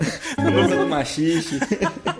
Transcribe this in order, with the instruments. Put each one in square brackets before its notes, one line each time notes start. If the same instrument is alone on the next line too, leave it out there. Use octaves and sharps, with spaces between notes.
[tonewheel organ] G#2 G#6 [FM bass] C#4 [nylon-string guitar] D4
[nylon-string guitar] G#4 C#5 [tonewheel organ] G#5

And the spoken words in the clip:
Dança do machixe.